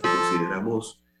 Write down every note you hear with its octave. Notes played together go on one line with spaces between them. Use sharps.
F3 A4